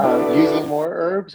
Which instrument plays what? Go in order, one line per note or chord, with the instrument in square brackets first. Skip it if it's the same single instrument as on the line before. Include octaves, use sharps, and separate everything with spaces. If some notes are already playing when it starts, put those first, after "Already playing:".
[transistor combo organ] D4 E4 F#4 A4 B4 D5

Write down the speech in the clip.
um, using more herbs?